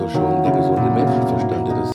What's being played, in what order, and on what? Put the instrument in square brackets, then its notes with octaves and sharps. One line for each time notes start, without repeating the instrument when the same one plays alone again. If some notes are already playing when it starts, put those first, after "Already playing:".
Already playing: [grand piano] E3 [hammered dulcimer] A#3
[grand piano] D#3 [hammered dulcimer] F#3
[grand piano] C#3 [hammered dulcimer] E4
[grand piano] A#2 [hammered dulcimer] F#3
[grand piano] C#3
[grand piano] B2 [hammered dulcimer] A#3
[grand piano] G#2 [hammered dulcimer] A#3
[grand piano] B2
[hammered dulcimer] D#4